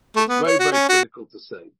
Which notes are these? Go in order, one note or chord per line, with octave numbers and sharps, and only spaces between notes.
A3
B3
C#5
F#4
C#4
F#4